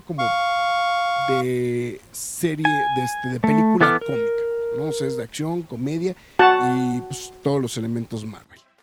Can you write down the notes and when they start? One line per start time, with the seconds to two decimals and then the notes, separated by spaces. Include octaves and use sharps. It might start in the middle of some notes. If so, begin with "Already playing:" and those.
0.18 F5 C#6
2.65 G#5
3.44 A3
3.81 E3 B3 A4 D6 F6
4.01 A#4
6.39 F#4 F#5 A5